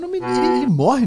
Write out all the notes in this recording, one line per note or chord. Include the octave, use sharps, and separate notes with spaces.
B2